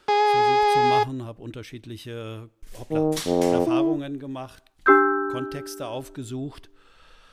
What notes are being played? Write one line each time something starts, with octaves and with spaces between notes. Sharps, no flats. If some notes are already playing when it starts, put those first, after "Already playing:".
G#4
D#3
F2
E4
D4 G4 E6 G6